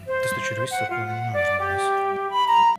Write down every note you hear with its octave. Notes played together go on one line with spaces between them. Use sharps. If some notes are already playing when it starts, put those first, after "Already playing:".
C5
F#5
F4
F#5
D5
G4
B5
A#5